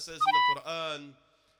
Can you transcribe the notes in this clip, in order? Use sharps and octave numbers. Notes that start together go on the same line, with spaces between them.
D#6
G5
B5